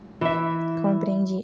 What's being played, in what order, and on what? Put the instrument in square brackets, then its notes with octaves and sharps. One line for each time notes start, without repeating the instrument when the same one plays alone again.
[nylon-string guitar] E3 E5